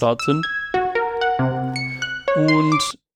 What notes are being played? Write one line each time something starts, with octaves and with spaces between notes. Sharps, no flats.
E6
G#6
F#4
A#4
F#5
C3
C#7
F#6
C#5
C6
D6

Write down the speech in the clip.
Start sind. Und